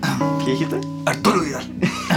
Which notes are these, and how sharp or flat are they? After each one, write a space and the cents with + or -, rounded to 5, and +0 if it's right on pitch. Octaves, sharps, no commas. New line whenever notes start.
D#3 +0 C#4 +15 B5 +25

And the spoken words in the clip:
¿Qué dijiste? Arturo Vidal.